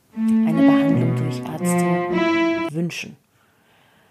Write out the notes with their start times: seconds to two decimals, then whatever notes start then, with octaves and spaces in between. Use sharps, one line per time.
0.14 A3
0.55 C#4
0.93 B2
1.58 F3
2.13 E4